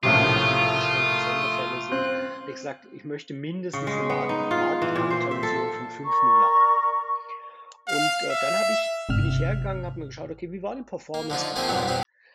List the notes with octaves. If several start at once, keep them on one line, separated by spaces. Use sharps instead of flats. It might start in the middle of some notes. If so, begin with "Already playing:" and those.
A#1 A2 C3 A3 F4 D#6
C4 F#6
C#3
G#3
B3
D#4
F4
E3
A#2
C5
E5
A4
A#4 D5 A#5 C#6
F5
E5
G1 G#2 C3 F6
A#3
D3 F3 D#4 F4
F3 A3 A#3 C4 G#4
F2 G#2 B2 F#3 G3
B2 F3 B3 C4